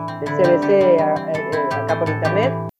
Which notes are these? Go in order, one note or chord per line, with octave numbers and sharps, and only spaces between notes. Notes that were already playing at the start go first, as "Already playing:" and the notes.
Already playing: A2 E3 D4
C4
D3 E4
G3 C4 G4
D3 G4
G3 C4
E3
C4
E3 A4
C4 E4
A2 G4
E3 A3 C5
A2 A4
E3 A3 G4
E3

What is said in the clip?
CBC eh, acá por internet,